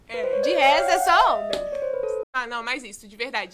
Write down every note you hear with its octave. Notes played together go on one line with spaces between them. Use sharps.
B4
C5
C#5
D5
C#5
G5
F#5
F5
E5
D#5
D5
C#5
C5
B4
A4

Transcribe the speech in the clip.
É. De resto, é só homem. Ah, não, mas isso, de verdade.